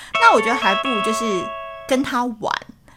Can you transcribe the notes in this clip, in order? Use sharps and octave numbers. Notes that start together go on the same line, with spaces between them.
C#5 E5
A4 C#5
C#5 E5
C#5 E5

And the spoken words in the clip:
那我觉得还不如就是跟他玩。